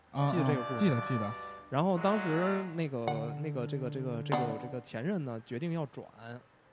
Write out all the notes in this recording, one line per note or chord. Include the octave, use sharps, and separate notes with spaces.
G2 B2 D5
A#2 F#3 G#3
D3 F#5
B3 D4 F#5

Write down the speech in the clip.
啊记得这个啊故事吗记得记得，然后当时那个那个这个这个这个这个前任呢，决定要转，